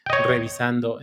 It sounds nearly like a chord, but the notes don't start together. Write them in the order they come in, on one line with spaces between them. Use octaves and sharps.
G5 D#5 C#5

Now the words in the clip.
revisando.